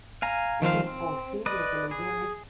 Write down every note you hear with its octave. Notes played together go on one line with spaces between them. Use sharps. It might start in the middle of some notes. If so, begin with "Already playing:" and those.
F5 G#5 A#5
D#3 F3 C4 F5
C4
B4 D5 D#5
G#4